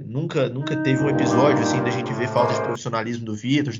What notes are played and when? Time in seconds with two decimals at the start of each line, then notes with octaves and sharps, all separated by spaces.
0.60 D#4
0.95 G2 A#2
1.29 F4 D5 F5
2.01 A2 C3
2.37 G#3 A#3 C#4 C5